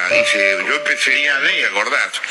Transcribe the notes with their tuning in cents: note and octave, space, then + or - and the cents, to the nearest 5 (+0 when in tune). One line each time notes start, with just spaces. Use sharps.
D5 +5